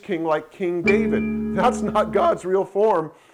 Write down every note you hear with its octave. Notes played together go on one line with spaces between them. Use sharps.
D2 G#4 D7